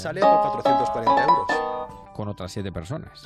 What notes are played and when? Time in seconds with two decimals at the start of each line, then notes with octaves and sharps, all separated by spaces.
0.22 G#3 C#4 D#5
0.65 G#3 C#4 E5
1.06 D#3 A3 C#4 B5
1.17 A5
1.28 B5
1.49 D#3 F#3 B3 D#4 A5